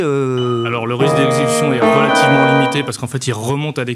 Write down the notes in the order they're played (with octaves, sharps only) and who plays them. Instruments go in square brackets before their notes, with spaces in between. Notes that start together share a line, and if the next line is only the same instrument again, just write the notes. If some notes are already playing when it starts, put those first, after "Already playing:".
[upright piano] D#6 F#7
[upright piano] D#2 G#4 B5 [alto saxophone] A#3 [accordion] D#5
[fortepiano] A3 [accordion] C4 [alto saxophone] D#4 [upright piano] A#4 D#6
[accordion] A#3 B4 D#5 [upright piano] C#4 F#6 [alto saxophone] G5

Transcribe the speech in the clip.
Euh, Alors, le risque d'exécution est relativement limité parce qu'en fait, ils remontent à des